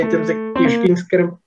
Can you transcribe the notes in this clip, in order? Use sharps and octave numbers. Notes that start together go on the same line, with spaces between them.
A3
C4
A#3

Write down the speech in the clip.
e temos aqui os Kings que querem,